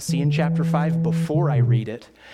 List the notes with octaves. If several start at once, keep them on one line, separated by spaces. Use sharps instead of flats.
E3
D3
E3
D3
B2
B2